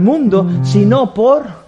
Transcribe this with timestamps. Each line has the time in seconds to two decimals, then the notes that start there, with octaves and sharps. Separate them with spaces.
0.24 F3
0.54 C3